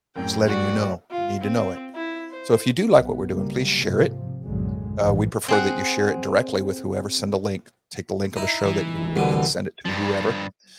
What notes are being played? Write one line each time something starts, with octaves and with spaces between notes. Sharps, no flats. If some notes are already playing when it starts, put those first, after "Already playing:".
F#1 F#2 A2 G5
F#4 D5
F4
C4
E4
C5
B1 B3
C#3 F#3 G3 A#3
G#2 C3 F3
F#1 B1 A2 D3 F#3 G#3
A1 F2 G#2 E3
C4 G#4 F#5
D#4 E4
E3
C2 B2 D3
G2 F3